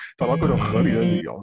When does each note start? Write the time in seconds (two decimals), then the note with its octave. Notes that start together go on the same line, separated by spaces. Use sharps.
0.21 E3
0.42 F1
0.57 G#2
0.75 F3
0.89 G3
1.01 F3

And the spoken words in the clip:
找到各种合理的理由。